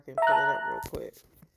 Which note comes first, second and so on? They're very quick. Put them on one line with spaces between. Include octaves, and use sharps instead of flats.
E5 A#5 F#6 A5